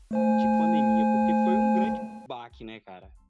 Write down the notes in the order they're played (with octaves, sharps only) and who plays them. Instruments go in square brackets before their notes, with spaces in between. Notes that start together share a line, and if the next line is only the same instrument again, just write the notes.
[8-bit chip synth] A3 C5 G#5